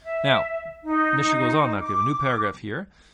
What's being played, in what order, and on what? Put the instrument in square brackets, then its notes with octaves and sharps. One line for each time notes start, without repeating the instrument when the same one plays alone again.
[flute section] E5
D#4
D6